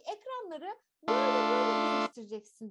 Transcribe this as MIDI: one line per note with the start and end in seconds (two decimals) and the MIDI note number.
1.08 2.06 57
1.08 2.06 62
1.08 2.06 65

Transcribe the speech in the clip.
ekranları böyle böyle değiştireceksin